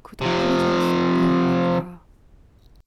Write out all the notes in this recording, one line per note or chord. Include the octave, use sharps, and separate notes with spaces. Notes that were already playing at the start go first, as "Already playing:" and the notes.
C3 F3